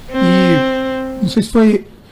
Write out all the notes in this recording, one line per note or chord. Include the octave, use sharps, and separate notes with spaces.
C4